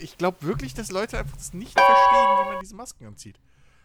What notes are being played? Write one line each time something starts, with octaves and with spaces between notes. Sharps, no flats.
C#5 G5 B5